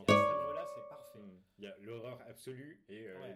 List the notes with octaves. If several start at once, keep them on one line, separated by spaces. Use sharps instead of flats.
C#5 D5